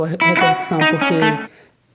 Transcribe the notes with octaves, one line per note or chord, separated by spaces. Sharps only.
E4
E4
F#4
D#4
C#4
A3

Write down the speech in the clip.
repercussão porque